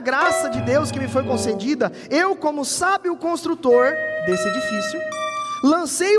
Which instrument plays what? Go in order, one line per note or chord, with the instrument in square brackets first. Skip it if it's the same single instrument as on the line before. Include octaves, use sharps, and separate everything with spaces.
[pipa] F#4 E5
[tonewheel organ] G2 G#5 [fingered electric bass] A#2
[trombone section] A2 G3 A3
[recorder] D#5
[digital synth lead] E6
D6